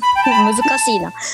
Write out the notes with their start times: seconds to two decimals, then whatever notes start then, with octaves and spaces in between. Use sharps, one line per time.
0.02 B5
0.15 G5
0.23 A5
0.32 B5
0.61 A5